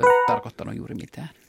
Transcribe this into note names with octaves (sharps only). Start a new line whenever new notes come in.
B4 F#5 A#5